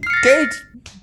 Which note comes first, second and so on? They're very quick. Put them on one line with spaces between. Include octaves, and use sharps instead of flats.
C7 F6 C#7 A6 A#6